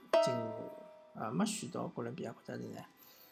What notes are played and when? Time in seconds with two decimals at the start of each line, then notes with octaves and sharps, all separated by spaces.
0.13 D#4 E5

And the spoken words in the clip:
进入啊没选到哥伦比亚国家队呢？